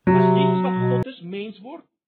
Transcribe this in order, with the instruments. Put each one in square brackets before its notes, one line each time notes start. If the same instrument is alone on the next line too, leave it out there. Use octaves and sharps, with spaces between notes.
[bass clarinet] C3 [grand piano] F#3
[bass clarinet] B2